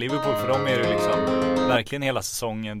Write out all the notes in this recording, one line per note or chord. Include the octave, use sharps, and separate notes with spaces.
D#4
G#3
G#2
G#2
G#3
F3
D#4
F2
C4
F3
D#4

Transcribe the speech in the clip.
Liverpool, för dem är det ju liksom verkligen hela säsongen.